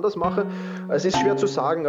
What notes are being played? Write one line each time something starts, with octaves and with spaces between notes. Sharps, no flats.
F#3
C#3 C4 F4 A5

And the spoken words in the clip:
das mache. Es ist schwer zu sagen.